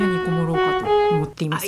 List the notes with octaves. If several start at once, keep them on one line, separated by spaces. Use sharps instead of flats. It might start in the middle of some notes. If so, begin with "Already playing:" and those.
Already playing: F#4
F#4
G#4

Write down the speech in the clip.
家にこもろうかと思っています。